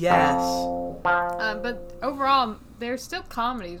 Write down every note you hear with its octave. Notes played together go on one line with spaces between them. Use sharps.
F2
F3